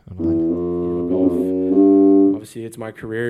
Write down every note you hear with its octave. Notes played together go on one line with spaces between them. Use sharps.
E2
F2
F#2
F2
F#2
G2